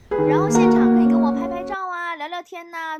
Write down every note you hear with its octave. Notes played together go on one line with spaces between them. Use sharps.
G#4 B4
D#3
A#3
F#4 A#4
A#3 F#4
C#4
C#4